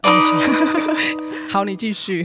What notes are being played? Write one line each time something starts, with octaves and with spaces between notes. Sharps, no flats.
D#4 F4 B4 D5